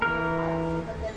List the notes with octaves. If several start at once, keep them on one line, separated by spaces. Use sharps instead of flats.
E3 A#4